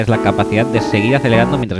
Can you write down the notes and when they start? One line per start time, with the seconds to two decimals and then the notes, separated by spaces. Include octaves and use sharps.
0.14 A3 B3 E4 F#4
0.59 A3
0.76 D4 D#4 G#4
0.92 B6 D7
1.08 A#5
1.33 B1 C#6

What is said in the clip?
es la capacidad de seguir acelerando mientras